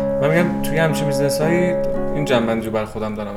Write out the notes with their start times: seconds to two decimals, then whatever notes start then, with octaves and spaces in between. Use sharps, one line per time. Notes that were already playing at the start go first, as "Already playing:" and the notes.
Already playing: C#3 G#3 C#4
0.36 C#3 G#3 C#4
0.88 C#3 G#3 C#4
1.41 C#3 G#3 C#4
1.94 G#3 C#4 F#4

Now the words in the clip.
من میگم توی همچین business هایی این جمع‌بندی رو بر خودم دارم.